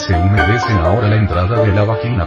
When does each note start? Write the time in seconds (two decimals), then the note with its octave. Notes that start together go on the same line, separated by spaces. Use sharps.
0.13 F5
0.37 F#5 D6 F#6 G6 C#7
0.63 C6
0.85 D#5
1.33 D#6
1.55 A4 D5